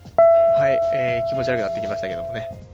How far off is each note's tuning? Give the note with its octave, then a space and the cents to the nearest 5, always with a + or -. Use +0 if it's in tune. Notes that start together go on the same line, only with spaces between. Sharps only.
E5 +20